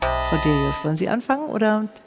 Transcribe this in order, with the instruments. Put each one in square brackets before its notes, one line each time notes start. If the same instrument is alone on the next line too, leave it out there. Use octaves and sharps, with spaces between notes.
[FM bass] B1 [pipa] C3 [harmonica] D#5 A5 B5